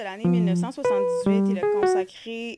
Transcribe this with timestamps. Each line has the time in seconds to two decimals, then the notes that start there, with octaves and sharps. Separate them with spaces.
0.25 F3
0.85 B4
1.26 G3
1.63 G#4
1.83 F#4